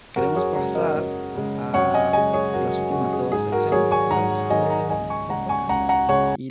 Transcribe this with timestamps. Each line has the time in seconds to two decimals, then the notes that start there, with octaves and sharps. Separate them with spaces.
0.16 F#2 F#4 A#4
0.36 G#4 C#5
0.55 C#3 G#3 F#5 A#5
0.75 A#4 D#5
0.96 F#2
1.35 C#3 G#3
1.74 F#2 C#5 F#5
1.94 D#5 G#5
2.13 C#3 G#3 D#5 G#5
2.33 G#4 C#5
2.53 F#2 F#4 A#4
2.92 C#3 G#3 F#4
3.13 G#4
3.32 G#2 G#4
3.52 F#4 A#4
3.72 D#3 F#3 G#4 C#5
3.91 G#5 C#6
4.11 G#2 F#5 A#5
4.50 D#3 F#3 D#5 G#5
4.70 F#5 A#5
4.90 C#2 D#5 G#5
5.10 G#5 C#6
5.30 C#3 G#3 F#5 A#5
5.49 G#5 C#6
5.69 C#2 F#5 A#5
5.89 F#5 A#5
6.08 C#3 G#3 C#5 F#5